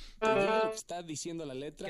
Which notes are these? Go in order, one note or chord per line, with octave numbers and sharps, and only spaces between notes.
A3
G3
A3